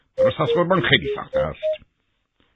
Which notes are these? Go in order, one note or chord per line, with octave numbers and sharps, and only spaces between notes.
C5
A#4
F4
G#4
C5
D#5